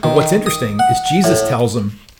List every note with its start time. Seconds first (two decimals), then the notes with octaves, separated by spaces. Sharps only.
0.03 D#3
0.46 D#6
0.79 F#5
1.24 A2